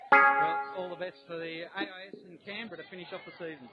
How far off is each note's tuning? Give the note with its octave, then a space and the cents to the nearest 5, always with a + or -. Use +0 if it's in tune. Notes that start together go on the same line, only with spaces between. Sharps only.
C#4 +0 G#4 -10